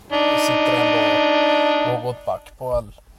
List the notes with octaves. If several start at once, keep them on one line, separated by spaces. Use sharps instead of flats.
D4 D#4